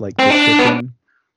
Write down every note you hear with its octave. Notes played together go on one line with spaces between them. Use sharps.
C4
D4
B3